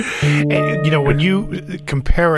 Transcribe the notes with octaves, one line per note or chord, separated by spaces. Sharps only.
D3
D#5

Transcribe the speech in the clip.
you know, when you compare